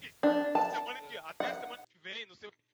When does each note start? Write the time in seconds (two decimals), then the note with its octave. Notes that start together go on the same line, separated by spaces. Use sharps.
0.23 D4
0.55 A5
1.40 F#5